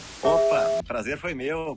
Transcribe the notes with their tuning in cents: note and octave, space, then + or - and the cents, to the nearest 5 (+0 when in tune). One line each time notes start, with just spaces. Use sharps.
G#4 -25 E5 +0